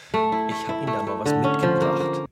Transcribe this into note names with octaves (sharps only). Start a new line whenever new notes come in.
A3
E4
A3
E4
A3
A3
D3
C#4
F3
A#3
A#3